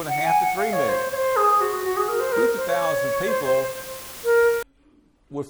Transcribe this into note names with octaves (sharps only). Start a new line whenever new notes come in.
F#5
G#5
F#5
F5
C#5
C5
C#5
C5
G#4
F#4
F#4
G#4
A#4
C5
A#4
C5
C#5
C5
C5
A#4